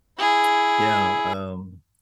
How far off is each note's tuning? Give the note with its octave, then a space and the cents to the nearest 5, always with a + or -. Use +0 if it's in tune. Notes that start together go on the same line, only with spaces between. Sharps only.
E4 +0 G#4 +0